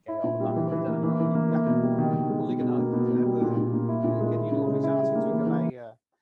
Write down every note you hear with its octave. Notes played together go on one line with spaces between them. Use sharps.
E4
A#2
G3
E3
E3
A#3
E3
E3
A#3
E4
B2
G3
D#3
D#3
G#3
B2
B2
A#3
B2
B2
G3
A#2
A#2
A#3
E4
A#2
G#3
E4
C#3
G#3
E4
G3
A#3
E3
E3